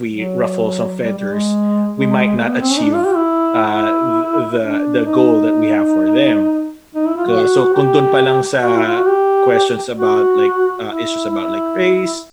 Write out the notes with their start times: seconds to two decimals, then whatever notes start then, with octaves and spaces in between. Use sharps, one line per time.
0.14 F#3
1.04 G3
1.18 G3
1.33 G#3
1.93 G#3
2.37 A3
2.48 B3
2.60 C4
2.71 C#4
2.77 D#4
2.82 D4
2.94 F4
3.05 G4
3.16 E4
3.71 E4
4.61 D4
5.06 D#4
6.95 D#4
7.07 E4
7.17 F4
7.28 F#4
7.74 G4
8.63 F#4
8.77 E4
8.87 F4
8.97 F#4
9.08 G4
9.97 F#4
10.87 E4
11.31 E4